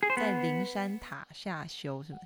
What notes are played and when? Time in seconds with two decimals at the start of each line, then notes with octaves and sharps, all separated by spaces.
0.03 G#4
0.10 C5
0.17 B3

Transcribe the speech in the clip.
在灵山塔下修什么？